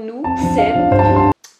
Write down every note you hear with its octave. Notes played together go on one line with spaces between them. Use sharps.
F2 A5
F3 D4
F2 F5
F3 D4
G2 C5
A5
G3 D4
C6